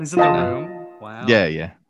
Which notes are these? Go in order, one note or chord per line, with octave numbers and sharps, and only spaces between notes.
F4 D#5 A5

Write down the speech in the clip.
he's in Right the now. room. Wow. Yeah, yeah.